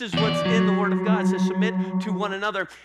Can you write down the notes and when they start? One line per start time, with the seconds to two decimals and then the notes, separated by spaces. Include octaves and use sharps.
0.13 E2 D5
0.45 F#3